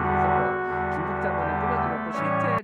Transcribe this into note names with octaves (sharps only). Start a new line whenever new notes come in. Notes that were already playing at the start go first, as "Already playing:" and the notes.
Already playing: E2 D3 G3 F#4
E2 D3 G3
G3 G4
A3 A4
A2 E3 G3 C#4 C#5